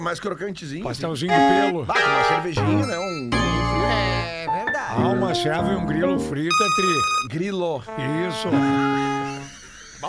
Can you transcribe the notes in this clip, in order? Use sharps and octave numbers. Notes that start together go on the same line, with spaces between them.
C#4 G#4 F5
G4 G#4 A#4 D5 E5 G5
G#2
E6 C7 D7
A#1 G#4 D5 C6 C#7
A5
A6
B2
F4
C#2
C#2
C#4
D#2
D#6
A3
C#3 G#4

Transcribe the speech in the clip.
mais crocantezinho. Pastelzinho de pelo. Ah, com uma cervejinha, né? Um grilinho frito. É verdade. Ah, uma serva e um grilo frito é tri. Grilo. Isso. Ah,